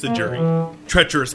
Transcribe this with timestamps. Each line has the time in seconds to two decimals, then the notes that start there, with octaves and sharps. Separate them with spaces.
0.06 A#3
0.16 F3
0.26 B2
0.36 E3